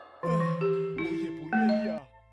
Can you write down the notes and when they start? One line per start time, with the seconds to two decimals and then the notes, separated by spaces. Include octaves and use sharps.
0.23 E3
0.40 D#3
0.61 G4
0.98 E4
1.53 A3
1.69 D#5